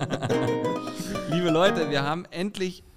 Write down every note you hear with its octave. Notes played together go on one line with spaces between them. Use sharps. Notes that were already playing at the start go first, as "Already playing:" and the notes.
Already playing: D#3 F#3
B2 G#3 C4 D#4 A#4
A#4
B4
D#5
D#5
D5
E5
E5
D#3 F#3 A#3 D#5
D5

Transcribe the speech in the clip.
Liebe Leute, wir haben endlich,